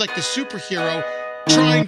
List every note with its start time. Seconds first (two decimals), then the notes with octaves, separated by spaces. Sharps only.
0.08 B3 G#4 D#5 F#5
0.77 B3 G#4 D#5 F#5
1.47 D#3 B3 G#4 D#5 F#5